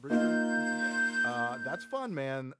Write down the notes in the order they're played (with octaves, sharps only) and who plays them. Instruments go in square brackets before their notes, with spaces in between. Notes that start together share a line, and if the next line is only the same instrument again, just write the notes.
[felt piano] A#3 D#4 F4 [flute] G6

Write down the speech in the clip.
Bridge Crew, something like that. Yeah. Uh, that's fun, man.